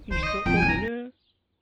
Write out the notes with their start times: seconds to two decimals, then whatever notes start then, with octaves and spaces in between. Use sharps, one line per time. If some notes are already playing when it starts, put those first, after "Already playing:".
0.11 D#3 C5
0.23 D#5
0.46 F2 G5
0.57 G#5
0.62 G2
0.69 A#5